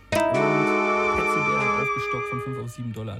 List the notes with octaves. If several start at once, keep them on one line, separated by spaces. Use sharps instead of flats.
D#4 E4
G#3 F#4 A4 D6
G#4